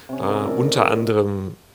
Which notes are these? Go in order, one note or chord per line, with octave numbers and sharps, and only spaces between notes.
C3 C#4
A4 A#4 E5
A2 D#4 A#4 D5
C#6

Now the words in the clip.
äh, unter anderem